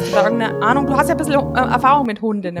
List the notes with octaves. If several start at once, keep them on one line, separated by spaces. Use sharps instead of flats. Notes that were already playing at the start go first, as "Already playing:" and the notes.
Already playing: F3 A#4
F3 C#5
C#3 A#4
C#3 G#4
D#2 F4
D#2
C#3
D#2
D#2
D#2
D#2